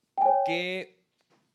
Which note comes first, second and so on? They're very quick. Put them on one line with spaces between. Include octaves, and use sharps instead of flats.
G5 G#5 C#5